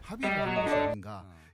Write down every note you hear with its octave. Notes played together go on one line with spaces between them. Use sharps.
G3 D#5
D#5
F#3
D#5
D3
D5